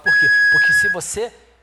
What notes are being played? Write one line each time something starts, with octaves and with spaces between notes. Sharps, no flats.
G#6